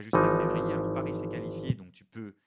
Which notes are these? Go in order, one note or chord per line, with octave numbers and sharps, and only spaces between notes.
G#1 E3 F3 D#4